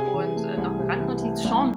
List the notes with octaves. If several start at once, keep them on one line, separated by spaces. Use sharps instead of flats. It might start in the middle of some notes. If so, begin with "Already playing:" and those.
Already playing: C3 G#4 G#5
E3
A3
C2
C3
E3
A3
C2